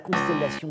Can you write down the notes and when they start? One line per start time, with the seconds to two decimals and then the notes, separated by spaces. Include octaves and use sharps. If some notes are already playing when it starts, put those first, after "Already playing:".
0.13 C#2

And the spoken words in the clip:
constellation